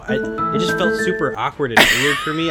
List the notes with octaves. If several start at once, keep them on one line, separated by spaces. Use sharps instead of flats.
A3 F#6
E4
E3 E6
A3
E4 G6
A3 G6
A3 A6